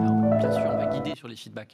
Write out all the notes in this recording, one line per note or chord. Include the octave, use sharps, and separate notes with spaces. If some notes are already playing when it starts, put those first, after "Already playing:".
Already playing: A2 E3 A3 F#5
D5
E5
B4
E5
E5
E5